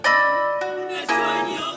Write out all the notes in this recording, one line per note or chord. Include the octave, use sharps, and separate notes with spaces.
D5 D#5 B5 E6
F#4
A#3 C#4 E4 G#4